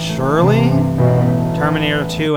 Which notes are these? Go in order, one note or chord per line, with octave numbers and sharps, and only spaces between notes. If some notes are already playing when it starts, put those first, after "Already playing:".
Already playing: A1 E3
A3
C3 E3
G2
A1 B2
A3
B3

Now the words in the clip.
shirley terminator 2